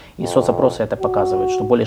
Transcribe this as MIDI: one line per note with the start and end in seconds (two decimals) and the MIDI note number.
0.21 0.74 41
1.01 1.75 66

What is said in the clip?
и соцопросы это показывают, что более